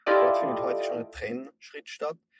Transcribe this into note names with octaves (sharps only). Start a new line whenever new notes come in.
E4 F4 G4 A4 D5 D#5